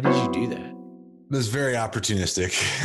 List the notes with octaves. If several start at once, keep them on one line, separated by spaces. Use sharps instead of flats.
F#3 B3 C4 E4 C5 C#5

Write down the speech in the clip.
did you do that? It was very opportunistic.